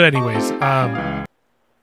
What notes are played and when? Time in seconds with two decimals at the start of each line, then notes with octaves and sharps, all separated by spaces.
0.14 G4 D#5 A5 C#6
0.34 A3 C4 D#4 F4 G4 A4
0.62 G5 A#5 D6 G#6 C7 D7
0.82 G3 C#4 F5
0.94 C#2 E3 F5 D#6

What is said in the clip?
anyways, um,